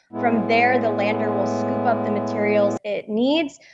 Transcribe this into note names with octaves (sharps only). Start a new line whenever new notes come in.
A2 G#3 B3 E4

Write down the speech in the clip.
From there, the lander will scoop up the materials it needs,